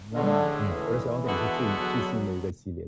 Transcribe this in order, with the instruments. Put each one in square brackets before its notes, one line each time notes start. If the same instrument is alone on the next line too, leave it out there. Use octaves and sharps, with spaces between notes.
[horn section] A2 G#3 C#4 E4 G#4 [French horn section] D3
[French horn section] E3
[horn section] D3 G#3 B3 F#4 A4
[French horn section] F#3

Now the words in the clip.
那么，嗯，我的小光点是最最新的一个系列。